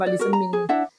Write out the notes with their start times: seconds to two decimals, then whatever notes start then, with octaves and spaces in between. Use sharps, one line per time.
0.06 D5
0.19 F#4 A#4
0.33 A#5
0.53 G#4
0.69 D4 E4 E5 F#5